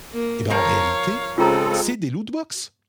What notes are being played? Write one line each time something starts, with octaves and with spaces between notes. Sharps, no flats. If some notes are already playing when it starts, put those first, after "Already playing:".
A#3
F3 A#4 C#5 F5
C#3 G#3 C4 F4 A4 A#5